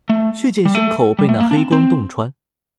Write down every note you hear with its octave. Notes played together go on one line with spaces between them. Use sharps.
A3
G3
A3
G3
A3
A#3
D4
C4
C4